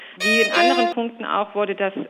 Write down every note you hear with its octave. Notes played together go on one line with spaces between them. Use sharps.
D#5
F4